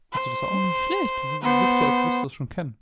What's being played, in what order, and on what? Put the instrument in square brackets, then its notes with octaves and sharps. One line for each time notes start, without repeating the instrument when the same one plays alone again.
[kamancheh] C5
[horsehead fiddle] B3 [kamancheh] C5